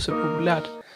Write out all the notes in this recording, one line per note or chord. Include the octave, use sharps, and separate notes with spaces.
A#3 D#4 A#4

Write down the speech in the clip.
så populært?